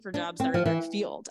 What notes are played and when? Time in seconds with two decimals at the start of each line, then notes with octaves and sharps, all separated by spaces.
0.14 D4
0.40 C4
0.54 F3
0.66 E3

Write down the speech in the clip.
for jobs that are in their field.